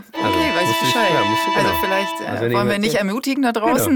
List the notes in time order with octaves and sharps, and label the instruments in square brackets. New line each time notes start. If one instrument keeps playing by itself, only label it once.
[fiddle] E4 A5